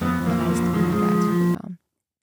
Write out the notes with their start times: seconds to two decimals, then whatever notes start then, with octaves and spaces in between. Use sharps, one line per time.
0.01 F2 B3
0.20 F2
0.26 A#3
0.38 F3
0.50 A#3
0.56 F2
0.73 F3 G#3
0.83 F#3
0.92 F3 G#3
1.10 F3
1.27 F3